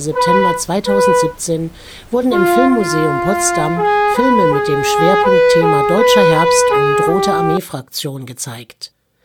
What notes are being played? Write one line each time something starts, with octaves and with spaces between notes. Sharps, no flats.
B4
B4
F4
F4
G#4
B4
G#4
B4
G#4
B4
B4
G#4
G4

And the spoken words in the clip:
September 2017 wurden im Filmmuseum Potsdam Filme mit dem Schwerpunktthema Deutscher Herbst und Rote Armee-Fraktion gezeigt.